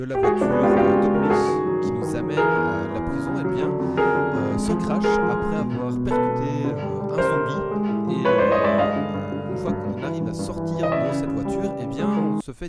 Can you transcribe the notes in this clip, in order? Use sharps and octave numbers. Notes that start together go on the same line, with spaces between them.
G4
G#3 F#4 G#4
F2 D4
B3 C#4
G#3 F4 G4
F#4
C#3 F4 G4
G#3
C#3 A#4
A4
G2 F#4 G#4
D#3
F#3
G2
D#3
F#3
E3 G#4 A#4
E2
E2
E2
C#3
C#3
F#3
D3
F2
F2 G#4 A#4
D3
F2
G#3
F3
G#3
G#3 G#4 A#4
F3
G#3
B2
B2
B2
B2 A4 B4
B2
B2
D3
G3
G3
F#2 A#4 C5
D3
G3
G#3
A2
F3
A2 B4 C#5
C5 D5
A2
C#5 D#5
G#3 D5 E5
G2 D#5 F5
D3
G2
D3
F#3
G2
G2
E3
G2
G2
E3
E3
D#5
C#3 D5 E5
C#3
C#3
G3
G3
C#3
G#3
D#3